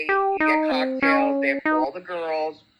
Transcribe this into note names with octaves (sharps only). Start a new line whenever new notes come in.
G4
D#4
C4
C#4
D#4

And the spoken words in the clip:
you get cocktails. They have all the girls,